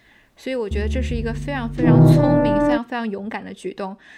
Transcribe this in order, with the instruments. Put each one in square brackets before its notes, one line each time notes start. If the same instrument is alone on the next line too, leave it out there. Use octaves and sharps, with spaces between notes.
[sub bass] D2
G1
[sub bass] D#1 [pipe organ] B2 D#3 E3
[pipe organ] D4